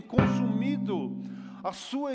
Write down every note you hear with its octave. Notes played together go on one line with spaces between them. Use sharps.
C3 G3 B3